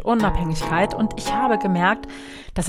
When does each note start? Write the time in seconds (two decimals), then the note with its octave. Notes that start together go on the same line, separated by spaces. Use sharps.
0.19 D#3 D#4 B4 G#5 A#5
0.61 B2 E3 A3 D#4 G#4
1.25 A3 C#4 F#4 G#4 B4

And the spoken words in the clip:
Unabhängigkeit. Und ich habe gemerkt, dass